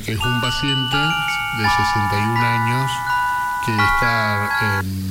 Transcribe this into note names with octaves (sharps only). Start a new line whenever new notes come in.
A5 D6 F#6 F7
F#7
F#7
G#5 D6 F6 F7
F7
D7
C#7
G#5 B5 D6 A6
B5 F#6 B6
B5 F#6
G#5 C#6 F6 B6
G#6
A5 C#6 F6 G#6